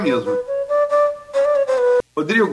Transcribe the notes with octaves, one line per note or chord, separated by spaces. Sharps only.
B4
B4
C#5
D5
D5
C#5
D5
C#5
C5
B4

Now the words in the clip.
mesma. Rodrigo,